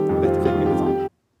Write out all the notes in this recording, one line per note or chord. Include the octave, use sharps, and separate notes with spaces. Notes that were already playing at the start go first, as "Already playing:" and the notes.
Already playing: D#3 G3 C4 G4 A4
F2
C4 F4
G3
F4
D#3
F2 G4
G4